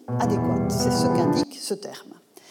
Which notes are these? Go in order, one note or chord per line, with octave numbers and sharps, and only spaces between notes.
B2
E2
E2
G3
C3
B3
E2
F3
D3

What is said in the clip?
adéquate. C'est ce qu'indique ce terme.